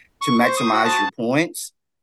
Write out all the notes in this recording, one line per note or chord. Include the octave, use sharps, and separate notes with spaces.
C#6
C5
D#6
F#4
A5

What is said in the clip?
to maximize your points